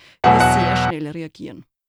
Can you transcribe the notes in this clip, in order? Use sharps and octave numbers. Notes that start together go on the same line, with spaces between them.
E2 B2 F#3 F#4 F#5
F#4 F#5